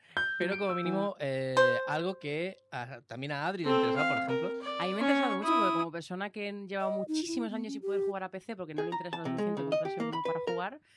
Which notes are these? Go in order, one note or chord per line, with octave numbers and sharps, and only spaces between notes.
G6
F#3
D7
E6
E3
C5
C4 A4
F5
A#4
D5
C#4 C#6
E4 D#6
D#5
D#4
E4
B3
C#4
G4
G#4
A#5
A5
C3
G#3
C#3
D#5
G4
A#3
B5
B4
A#4